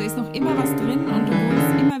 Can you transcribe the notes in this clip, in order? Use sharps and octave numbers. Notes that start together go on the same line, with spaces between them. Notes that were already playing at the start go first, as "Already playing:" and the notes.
Already playing: D#3
C3
C#3
D3
C#3
D3
E3
C#3
D3
C#3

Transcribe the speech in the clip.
ist noch immer was drin und obwohl es immer